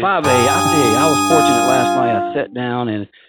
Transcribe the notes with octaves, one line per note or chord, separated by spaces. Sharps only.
G2 G#5 D#6
F4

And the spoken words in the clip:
Five A, I tell you, I was fortunate last night. I sat down and